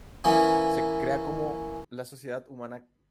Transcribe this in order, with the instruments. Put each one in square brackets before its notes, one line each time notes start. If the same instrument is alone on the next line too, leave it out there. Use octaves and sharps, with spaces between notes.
[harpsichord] E3 A#3 B3 C#4